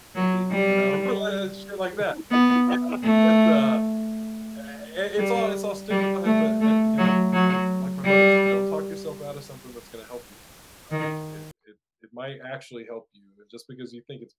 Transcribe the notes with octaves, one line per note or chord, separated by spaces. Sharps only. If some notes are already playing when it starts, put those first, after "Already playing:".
F#3
G3
B3
A3
G3
G3
A3
A3
F#3
F#3
G3
D#3